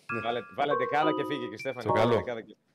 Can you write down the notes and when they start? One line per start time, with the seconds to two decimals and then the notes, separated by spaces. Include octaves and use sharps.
0.09 D6 F6 G#6 D#7 E7
0.70 A#4 B4 C6 C#6 G6
1.02 D#4 F#4 C5 B5 D#6 F#7
1.59 D7
1.89 F#4 D5 D#5 G#5 A#5 C#6